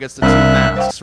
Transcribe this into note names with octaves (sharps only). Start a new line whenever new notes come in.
C2 C4 D4 A#4 E5 F5 F#6
C5 F5 G5